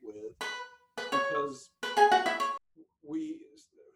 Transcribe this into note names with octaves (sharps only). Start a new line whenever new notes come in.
B4 B5
B4 B5
C#5 C#6
B4 B5
G#4 G#5
F#4 F#5
E4 E5
C#5